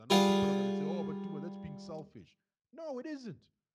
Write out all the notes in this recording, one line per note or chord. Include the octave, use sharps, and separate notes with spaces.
G3 F4 G#4 F5 F#5